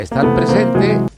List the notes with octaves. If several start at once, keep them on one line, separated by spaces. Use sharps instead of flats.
A#3
C3 E3 A3 B3
A#3 C4
C3 E3 F#3 G#3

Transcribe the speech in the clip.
estar presente